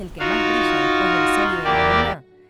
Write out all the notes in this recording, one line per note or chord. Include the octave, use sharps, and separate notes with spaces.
D#4 F4 F#4 F5
E2 A#3 G4 D5